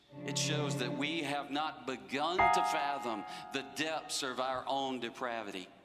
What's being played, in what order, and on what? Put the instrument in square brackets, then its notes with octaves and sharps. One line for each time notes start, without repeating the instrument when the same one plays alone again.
[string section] C#3 F3 D4
[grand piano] F5 F#5 G#5 A#5 D#6 C7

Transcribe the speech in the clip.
it shows that we have not begun to fathom the depths of our own depravity.